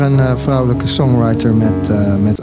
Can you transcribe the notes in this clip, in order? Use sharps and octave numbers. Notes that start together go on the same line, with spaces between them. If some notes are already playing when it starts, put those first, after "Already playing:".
Already playing: C#2 C#3 F#3 C#4
C#2
C#3
F#2
D3
A#3
F#2
F#2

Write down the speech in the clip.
een uh, vrouwelijke songwriter met, uh, met